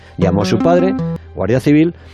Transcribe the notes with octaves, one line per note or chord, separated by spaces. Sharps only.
E3
F#3
C4
C4
E3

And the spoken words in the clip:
llamó a su padre, guardia civil,